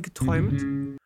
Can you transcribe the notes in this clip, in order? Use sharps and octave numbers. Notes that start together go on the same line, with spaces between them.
C3
G2
D3
G#2
C#3